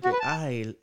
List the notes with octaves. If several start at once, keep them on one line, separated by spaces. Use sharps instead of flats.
F#4
B4
A5